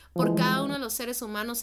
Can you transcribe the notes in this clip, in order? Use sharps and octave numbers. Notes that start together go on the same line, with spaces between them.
E3 F3 G#3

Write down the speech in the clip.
por cada uno de los seres humanos.